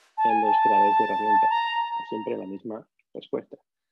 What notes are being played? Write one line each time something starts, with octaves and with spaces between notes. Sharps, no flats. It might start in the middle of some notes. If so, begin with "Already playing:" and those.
A5
G#5
A5
A#5